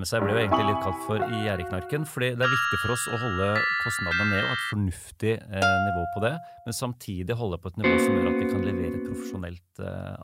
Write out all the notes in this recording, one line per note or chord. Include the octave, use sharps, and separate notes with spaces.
A#1 G2
C3 E4 G#5 C#6 D#6 F#7
F#4 F5
D6 E6 F6 G#6 A#6 F7
D6 A6 B6
F6 G6 B6 C7 E7
A#6 G7
F5
A#3 B3 C#4 F#4 C5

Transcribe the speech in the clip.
så jeg ble jo egentlig litt kalt for gjerdeknarken, fordi det er viktig for oss å holde kostnadene ned og ha et fornuftig eh, nivå på det, men samtidig holde på et nivå som gjør at vi kan levere et profesjonelt eh,